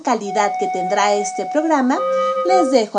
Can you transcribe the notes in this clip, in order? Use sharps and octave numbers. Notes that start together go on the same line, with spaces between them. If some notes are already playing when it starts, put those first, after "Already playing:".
F#5
C5 D#6